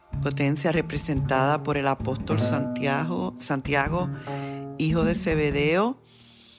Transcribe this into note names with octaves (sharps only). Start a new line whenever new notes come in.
C#3
E3
E3
C#3
B2
C#3
A2
F#2
F#2
A2
B2
C#3
E3
C#3
B2
C#3
A3
A3
F#3
E3
E3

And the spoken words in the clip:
potencia representada por el apóstol Santiago, Santiago hijo de Zebedeo.